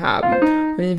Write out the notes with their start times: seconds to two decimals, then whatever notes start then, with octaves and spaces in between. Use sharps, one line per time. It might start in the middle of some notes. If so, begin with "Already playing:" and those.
0.23 F4
0.32 C5
0.42 D#4